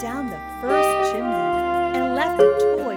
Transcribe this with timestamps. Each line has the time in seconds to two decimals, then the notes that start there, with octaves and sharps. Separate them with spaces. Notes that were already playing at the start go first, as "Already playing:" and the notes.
0.68 G4 D#5
1.22 F4
2.39 G#4 C#5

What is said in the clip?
down the first chimney and left a toy